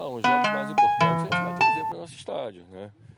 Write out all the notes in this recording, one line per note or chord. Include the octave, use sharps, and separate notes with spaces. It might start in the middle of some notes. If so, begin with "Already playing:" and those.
B3
G#3
G#5
E3
F3
A5